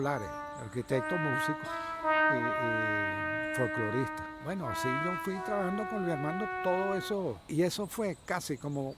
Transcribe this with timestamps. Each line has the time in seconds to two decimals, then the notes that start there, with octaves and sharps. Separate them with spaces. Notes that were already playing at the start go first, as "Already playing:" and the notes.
Already playing: D4
0.91 D#4
1.66 E4
2.03 D#4
2.40 D#4
4.62 E4
5.36 F#4